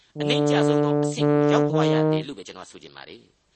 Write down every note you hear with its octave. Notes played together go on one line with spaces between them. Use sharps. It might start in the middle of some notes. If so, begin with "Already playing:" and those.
D3
D3
D#3